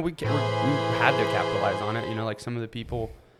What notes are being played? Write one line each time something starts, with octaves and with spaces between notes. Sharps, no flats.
A2 E3 G#4 C5 B5